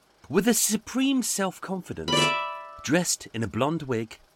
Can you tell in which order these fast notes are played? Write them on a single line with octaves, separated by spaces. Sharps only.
B5 D5 E5 D6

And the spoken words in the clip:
with a supreme self confidence, dressed in a blonde wig,